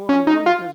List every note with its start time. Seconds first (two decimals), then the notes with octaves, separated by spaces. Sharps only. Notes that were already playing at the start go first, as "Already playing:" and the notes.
0.09 C#4
0.27 D#4
0.46 F4